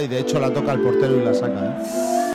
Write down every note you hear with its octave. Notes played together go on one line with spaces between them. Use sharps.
B4
B3 D4 F4 A4
A3 D4 F4
A3 D4 F4 G4
A4
B3 D4 F4 B4
B4
G3 C4 E4 D5
A3 E4 E5
B3 F4 E5
F5
D4 F4 E5